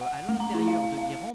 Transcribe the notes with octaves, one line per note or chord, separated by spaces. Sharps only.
F#5
A3
A#5
E4
F5
F5